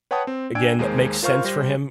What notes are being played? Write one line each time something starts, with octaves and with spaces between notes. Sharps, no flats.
B4 C#5 F#5 G5 A5 D#6
C4
D4 G5 G#5 E6 G#6 D7
D#2 G#3 A#3 C5
F4 A#4 C5 F5 C#6 F6
G3 C5 A#6